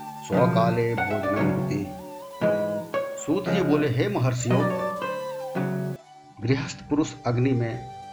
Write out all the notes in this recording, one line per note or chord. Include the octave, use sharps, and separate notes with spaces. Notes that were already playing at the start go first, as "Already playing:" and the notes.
Already playing: G5
F#2 C#3 F3
F#5
E5
D5
E2 C#3 F#3 C#5
G#2 E3 G#3
C#5
F2 C#3 F3 G#3
G2 D#3 F#3 D#5
D5
C#5
D5
C5
E2 C#3 F#3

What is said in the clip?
स्वकाले भोजनं होती। सूत जी बोले, हे महर्षियों, गृहस्थ पुरुष अग्नि में